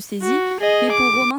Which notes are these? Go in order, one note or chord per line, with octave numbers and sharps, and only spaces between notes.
F#4
G#4 D#5
D6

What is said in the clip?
saisie. Mais pour Romain